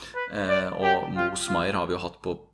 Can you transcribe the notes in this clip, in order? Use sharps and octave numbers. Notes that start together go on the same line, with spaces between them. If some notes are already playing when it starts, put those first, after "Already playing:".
B4
D5
G4
F4
F4